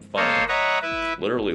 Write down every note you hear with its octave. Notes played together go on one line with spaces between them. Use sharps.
A#3 A4 C5 C#5 D#5 F5
B4 C#5 D#5 E5 F#5 A#5
E4 B4 E5